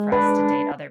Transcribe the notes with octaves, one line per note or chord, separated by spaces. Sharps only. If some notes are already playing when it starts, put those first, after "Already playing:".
Already playing: G#3
D4 B4